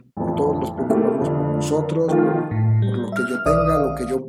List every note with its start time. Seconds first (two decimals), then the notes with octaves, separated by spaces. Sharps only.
0.17 A1 F2
0.77 B1
0.90 A3 A#3 C4 E4 G4
1.21 F2 D3
2.08 D#3 F3 A3 F4
2.51 A2
2.82 G3
3.12 E5 F6
3.45 B1 D5 E5 D#6
3.76 F5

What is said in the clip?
Por todos nos preocupamos por nosotros, por, por lo que yo tenga, lo que yo